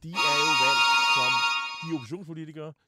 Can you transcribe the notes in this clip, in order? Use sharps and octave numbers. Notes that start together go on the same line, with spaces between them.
A#5 C#6 D#6 F6